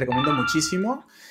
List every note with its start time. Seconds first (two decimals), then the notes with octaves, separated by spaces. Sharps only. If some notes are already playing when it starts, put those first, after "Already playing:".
0.12 A5
0.18 D6
0.24 E6
0.30 D6
0.36 F6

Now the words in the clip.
recomiendo muchísimo.